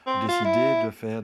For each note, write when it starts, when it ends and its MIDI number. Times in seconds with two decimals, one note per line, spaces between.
0.07 0.28 60
0.28 0.41 65
0.45 0.83 64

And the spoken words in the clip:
décider de faire